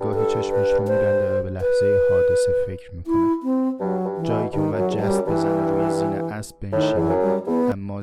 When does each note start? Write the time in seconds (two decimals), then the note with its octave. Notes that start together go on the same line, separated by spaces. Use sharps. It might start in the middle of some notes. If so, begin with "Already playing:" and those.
Already playing: G2
0.14 A4
0.52 B4
0.87 C5
1.61 B4
3.07 E4
3.43 C4
3.80 G2 F#3
4.05 G2
4.17 E3
4.29 B2
4.53 G2 D#3
4.72 F#2
4.78 F#3
4.90 E2
4.98 F#3
5.01 G2 G3
5.09 F#2
5.27 G2 E3
6.72 A2 D#3
6.97 E2 E3
7.09 F#2
7.22 G3
7.46 E2 B3